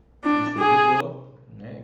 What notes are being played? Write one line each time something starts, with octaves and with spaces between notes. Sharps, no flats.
D4
G#4